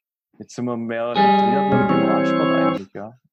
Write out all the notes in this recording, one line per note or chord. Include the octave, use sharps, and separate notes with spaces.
G3 G#4
B2 G#3 C#4
E3 C4 C#5